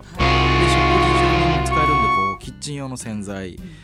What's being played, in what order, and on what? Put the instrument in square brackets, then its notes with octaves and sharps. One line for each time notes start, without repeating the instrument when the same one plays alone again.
[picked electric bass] C2 [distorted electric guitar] D#3 G#4 [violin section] F4 F#4 [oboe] C#6
[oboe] C#6